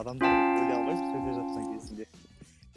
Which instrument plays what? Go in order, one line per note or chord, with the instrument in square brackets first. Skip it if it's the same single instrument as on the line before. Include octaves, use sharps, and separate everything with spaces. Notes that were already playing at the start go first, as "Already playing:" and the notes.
[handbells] C#4 F4 F5 G5 A5